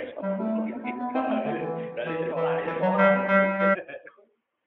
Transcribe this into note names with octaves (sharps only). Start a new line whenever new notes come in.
G3
A3
B3
B3
C4
A3
D3
E3
E3
E3
E3
F#3
G3
G3
G3